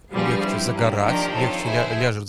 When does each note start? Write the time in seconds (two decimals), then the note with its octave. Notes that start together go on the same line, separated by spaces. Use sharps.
0.12 F3 G3 B3 D4 F4 G#4
0.43 C4 E4 G4
0.74 A#3 D4 G4
1.03 D#3 F3 D4 G4 A#4 D5 G5
1.35 C4 F4 A4 C#5
1.64 E4 G#4 C5 E5 G#5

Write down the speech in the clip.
легче загорать, легче ля ляжет